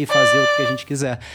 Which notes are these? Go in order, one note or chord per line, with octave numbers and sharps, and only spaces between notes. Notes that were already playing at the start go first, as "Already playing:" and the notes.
D5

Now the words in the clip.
e fazer o que a gente quiser.